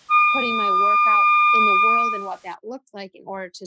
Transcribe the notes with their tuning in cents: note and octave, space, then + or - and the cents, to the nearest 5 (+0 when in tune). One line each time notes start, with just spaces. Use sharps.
D6 +45